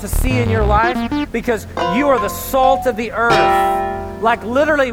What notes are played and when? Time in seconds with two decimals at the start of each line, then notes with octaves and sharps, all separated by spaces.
0.13 D1
0.31 A2
0.46 G2
0.60 B1
0.83 F4
0.95 A#3
1.12 D4
1.77 F4 B4 C5
2.18 C6
2.63 F#5
3.30 G3 F4 A#4 E5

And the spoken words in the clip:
to see in your life because you are the salt of the earth. Like literally,